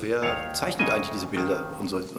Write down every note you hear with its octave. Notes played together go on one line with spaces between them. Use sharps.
D#2 D#3 C#5 F5
F2 C#3 D#5 G#5
F2 D#3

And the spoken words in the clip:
wer zeichnet eigentlich diese Bilder unserer,